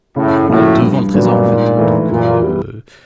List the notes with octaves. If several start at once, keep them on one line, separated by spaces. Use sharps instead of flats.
A2 C#3
A2 F3 A#3 C#4 F#4
G2
A#2 D3 F#3 B3 D4
G#2
E3 A3
A#2 E3
G3 B3